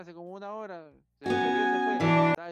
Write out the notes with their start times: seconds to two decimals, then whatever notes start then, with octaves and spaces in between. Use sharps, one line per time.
1.26 B3 C#4 F#4 G#5
2.00 B2 E3 D4